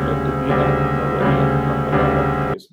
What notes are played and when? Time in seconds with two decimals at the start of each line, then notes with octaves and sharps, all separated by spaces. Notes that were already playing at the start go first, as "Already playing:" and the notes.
Already playing: D2 C#3 G3
0.49 D2 C#3 G3
1.20 D2 C#3 G3
1.92 D2 C#3 G3